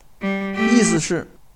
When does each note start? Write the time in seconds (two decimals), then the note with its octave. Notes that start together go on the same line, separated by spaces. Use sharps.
0.22 G3
0.55 A3 G4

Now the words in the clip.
意思是